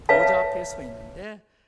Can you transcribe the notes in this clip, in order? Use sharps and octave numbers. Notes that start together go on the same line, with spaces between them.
B4 C#5 E5 F5 A5